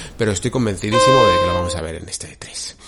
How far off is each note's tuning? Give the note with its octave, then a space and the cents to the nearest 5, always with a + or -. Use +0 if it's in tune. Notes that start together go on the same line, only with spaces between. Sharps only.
D#4 +0 C5 +0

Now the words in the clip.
Pero estoy convencidísimo de que lo vamos a ver en este E3.